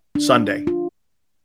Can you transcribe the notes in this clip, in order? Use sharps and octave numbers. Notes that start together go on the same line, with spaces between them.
D4
F4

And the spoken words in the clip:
Sunday.